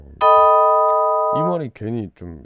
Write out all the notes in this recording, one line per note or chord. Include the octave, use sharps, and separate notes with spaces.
A4 D#5 G5 B5 D#6